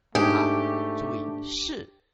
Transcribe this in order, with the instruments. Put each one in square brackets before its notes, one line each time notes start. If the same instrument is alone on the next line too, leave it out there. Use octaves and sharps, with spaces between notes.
[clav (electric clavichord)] G#2 G#4 [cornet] A3 [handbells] D4 [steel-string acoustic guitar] G4